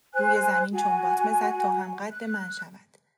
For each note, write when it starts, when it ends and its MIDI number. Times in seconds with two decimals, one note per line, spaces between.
0.14 0.62 72
0.14 0.62 80
0.14 0.62 90
0.72 1.98 66
0.72 1.98 80
2.09 2.61 90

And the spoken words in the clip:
روی زمین چنباتمه زد تا هم قد من شود